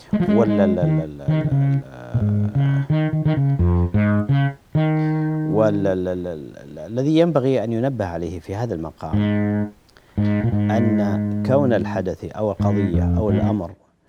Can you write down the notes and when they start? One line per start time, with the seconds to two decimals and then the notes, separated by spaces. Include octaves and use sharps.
0.13 G#3
0.20 F3
0.28 G#3
0.48 G#3
0.82 D#3
1.28 D#3
1.44 D#3
1.51 C#3
2.14 A#2
2.21 G#2
2.55 C#3
2.90 D#3
3.13 D#3
3.25 D#3
3.37 C#3
3.59 F2
3.94 G#2
4.29 C#3
4.75 D#3
9.13 G#2
10.18 G#2
10.44 A#2
10.52 G#2
12.60 G#2
12.94 F2
13.29 G#2
13.42 G#2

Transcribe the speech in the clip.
ولا والذي ينبغي أن ينبه عليه في هذا المقام أن كون الحدث أو القضية أو الأمر